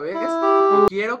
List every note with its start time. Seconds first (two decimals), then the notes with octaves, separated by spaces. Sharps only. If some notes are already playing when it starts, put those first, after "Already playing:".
0.14 E4
0.42 G4
0.70 G#3